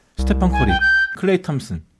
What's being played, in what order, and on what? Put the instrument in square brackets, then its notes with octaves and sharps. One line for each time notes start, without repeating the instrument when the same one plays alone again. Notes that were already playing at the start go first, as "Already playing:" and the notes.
[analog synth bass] C2
[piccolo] G#5
G5
G6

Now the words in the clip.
스테판 커리, 클레이 탐슨